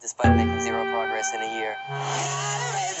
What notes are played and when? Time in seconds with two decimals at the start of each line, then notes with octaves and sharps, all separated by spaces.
0.24 F2 B2 A#3 G4 G5
1.87 C#3